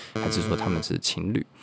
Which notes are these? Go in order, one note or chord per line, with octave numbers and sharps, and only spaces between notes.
A2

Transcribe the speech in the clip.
还是说他们是情侣，